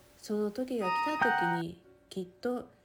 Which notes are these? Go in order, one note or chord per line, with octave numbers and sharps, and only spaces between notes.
A#5 D#6
F#5 G5 A#5 G6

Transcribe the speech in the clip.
その時が来た時にきっと